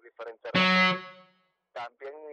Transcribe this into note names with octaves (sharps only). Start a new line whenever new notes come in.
F#3